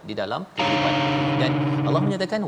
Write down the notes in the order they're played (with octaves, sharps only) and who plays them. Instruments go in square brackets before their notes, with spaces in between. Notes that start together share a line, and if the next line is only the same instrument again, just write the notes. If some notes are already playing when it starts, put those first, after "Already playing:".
[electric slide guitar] C#3 D4 D#4 C#5 F5 A#5